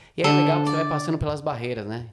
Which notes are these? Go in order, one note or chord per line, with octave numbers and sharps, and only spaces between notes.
D3 A4
D5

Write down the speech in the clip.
E aí é legal que você vai passando pelas barreiras, né?